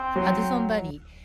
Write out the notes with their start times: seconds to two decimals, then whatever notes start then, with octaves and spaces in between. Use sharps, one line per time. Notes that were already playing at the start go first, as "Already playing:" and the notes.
Already playing: C4
0.16 F#3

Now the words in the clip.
ハドソンバリー、